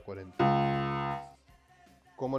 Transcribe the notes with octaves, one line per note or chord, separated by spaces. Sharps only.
C#2